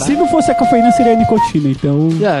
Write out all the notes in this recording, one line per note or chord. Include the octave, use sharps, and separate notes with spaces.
F5
A#5